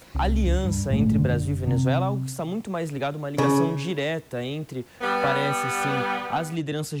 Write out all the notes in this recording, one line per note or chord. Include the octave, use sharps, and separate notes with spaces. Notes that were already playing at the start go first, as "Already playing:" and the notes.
C2
C#2
G2
A#1 G#2 G#3 A3
F#1 D3
C3
C#3
G3 B3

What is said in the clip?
a aliança entre Brasil e Venezuela é algo que está muito mais ligado a uma ligação direta entre, parece assim, as lideranças